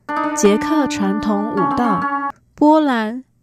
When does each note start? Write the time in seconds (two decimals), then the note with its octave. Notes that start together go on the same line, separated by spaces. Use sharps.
0.09 D4
0.16 D#4
0.23 D4
0.45 D4
1.57 C#4
1.71 C4
1.84 C#4
2.02 C#4